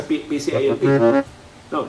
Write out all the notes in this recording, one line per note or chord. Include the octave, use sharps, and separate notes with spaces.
A#2
A#2
C#3
A#2
C#3